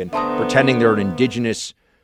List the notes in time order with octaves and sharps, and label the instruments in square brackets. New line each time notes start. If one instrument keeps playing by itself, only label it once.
[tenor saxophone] D3 [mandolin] A3 C5 A#5 [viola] B3 [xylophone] E5 A5 D#6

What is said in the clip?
and pretending they're an indigenous